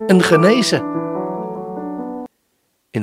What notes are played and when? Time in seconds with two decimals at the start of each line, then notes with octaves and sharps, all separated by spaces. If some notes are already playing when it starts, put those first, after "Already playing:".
Already playing: A3
0.12 F#3
0.32 E3 D6
0.53 E3
0.74 D4
0.94 E3
1.15 F#3
1.36 A3
1.56 F#3
1.76 D4
1.98 B3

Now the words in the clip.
en genezen. In